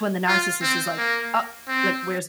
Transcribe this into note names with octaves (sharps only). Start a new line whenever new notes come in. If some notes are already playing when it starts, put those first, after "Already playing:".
F4
C4
A#3
C4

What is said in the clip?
when the narcissist is like, oh, like, where's